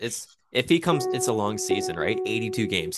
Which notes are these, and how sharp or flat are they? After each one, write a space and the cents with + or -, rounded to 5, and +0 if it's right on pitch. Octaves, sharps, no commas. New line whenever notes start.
F#4 +5
F#4 +10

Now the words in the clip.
It's if he comes, it's a long season, right? 82 games.